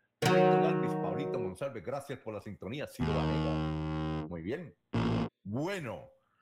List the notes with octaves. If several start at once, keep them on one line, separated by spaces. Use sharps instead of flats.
D#3 F#3
D#2
A1 A#2